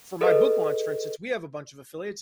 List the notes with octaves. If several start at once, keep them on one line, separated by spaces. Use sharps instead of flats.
G#4 A4 B4 C5 D#5